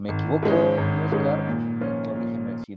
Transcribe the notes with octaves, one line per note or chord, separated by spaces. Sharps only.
G#1
G#2 G#3 C#4
G#1
G#2 G#3 C#4
A#2
F3 C#4 F4
A#2